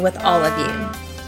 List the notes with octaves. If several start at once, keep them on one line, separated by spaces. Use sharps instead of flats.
A3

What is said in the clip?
with all of you.